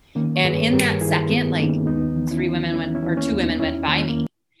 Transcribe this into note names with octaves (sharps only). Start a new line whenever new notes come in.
D#3 A#3 C#4
C#5
G2 G#4 B4
G2 G4 A#4
D#3 E4 G#4
G2 G#3 B3
D#4
D#3 A#3 C#4
D#2 B3 D#4
E3
C#4 E4
E3
E3 C#4 E4
C#4 E4
E3
A#3 C#4
D#2
B3 D#4
E2 C#4 E4
D#3 A#3 C#4
A#3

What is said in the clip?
And in that second, like three women went, or two women went by me.